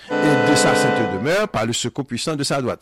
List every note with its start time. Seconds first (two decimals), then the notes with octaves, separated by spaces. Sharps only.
0.10 D3 G#3 C4 B4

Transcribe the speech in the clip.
et de sa sainte demeure par le secours puissant de sa droite.